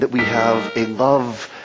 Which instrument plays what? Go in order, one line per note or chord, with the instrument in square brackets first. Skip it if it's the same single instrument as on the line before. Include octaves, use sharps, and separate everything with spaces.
[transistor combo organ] G3 A3 D#4 [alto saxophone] A#4 [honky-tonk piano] B6